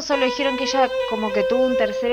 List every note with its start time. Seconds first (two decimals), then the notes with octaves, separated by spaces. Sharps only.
0.11 B4
0.40 B4
0.70 C5
1.00 B4
1.30 C5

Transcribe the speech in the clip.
solo dijeron que ella como que tuvo un tercer